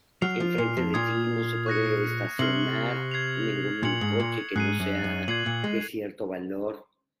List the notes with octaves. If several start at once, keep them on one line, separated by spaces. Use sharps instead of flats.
F#3 F6 C7 F7
F3
A#2
F2
A#2 D#6 G#6 C7
C#6 F#6 A#6 C#7
C3 F6 C7 F#7
G#6 C7 F7
A#2 G#6 C#7 F#7
G#2
A#2
G#2 F#6 C7 D#7
F#2
F#2
A#2 G#6 C7 F#7
A#2
G#3